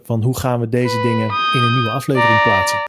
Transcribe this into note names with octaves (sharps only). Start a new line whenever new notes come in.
B4
D#6 G6
D5 A#5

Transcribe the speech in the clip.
Van hoe gaan we deze dingen in een nieuwe aflevering plaatsen?